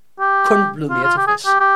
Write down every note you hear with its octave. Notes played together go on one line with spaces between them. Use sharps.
G4
F4
F4
G4
G#4
G4
G4